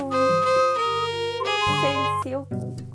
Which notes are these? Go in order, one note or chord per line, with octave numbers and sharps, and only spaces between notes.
C5 D#6
C5
A#4
C6
G#4 D6
C6
D6
C6
C6